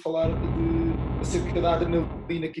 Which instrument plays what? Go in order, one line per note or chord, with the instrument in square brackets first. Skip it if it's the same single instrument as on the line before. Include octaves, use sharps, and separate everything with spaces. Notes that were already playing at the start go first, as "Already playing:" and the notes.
[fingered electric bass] F1 B1